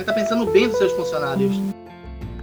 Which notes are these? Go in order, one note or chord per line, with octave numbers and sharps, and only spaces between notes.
E5
A4
B4
G3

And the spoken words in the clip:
Está pensando bem dos seus funcionários.